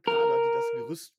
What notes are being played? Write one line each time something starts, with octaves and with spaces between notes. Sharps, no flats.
A#4